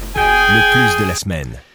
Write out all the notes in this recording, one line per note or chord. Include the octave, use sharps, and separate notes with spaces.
G#4 G5 G#5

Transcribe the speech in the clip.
le plus de la semaine.